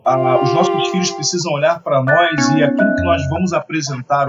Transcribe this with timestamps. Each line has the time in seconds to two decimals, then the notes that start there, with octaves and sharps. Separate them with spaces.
0.12 F4 G4
2.07 E5 D6 F#6 A6
2.38 B3 C#4 D#4
2.79 D#5 E5 F#6
2.98 F2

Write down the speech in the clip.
a, os nossos filhos precisam olhar para nós e aquilo que nós vamos apresentar